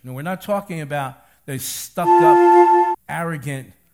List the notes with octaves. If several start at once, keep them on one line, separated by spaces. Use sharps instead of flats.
F4 A5